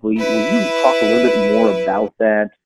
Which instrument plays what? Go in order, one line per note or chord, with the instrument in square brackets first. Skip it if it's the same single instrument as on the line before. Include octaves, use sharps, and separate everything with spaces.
[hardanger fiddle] E4 B4